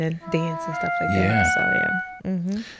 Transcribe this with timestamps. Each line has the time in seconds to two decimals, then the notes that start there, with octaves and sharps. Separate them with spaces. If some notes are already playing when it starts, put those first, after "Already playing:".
0.22 E4
0.72 F5
1.30 F#5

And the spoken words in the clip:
then dance and stuff like Yeah. that. So yeah. Mm-hmm.